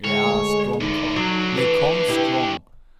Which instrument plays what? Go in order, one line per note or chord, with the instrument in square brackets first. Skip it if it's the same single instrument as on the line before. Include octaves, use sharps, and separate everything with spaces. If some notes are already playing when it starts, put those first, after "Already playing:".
[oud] D2 [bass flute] G#3 [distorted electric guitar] C#5
[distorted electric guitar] E2 D3 [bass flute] D#4
[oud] F#3 [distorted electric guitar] A3 D4
[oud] E3 [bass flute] B4
[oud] E4 G4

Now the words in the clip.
Ja, Strong Kong. Nee, Kong Strong.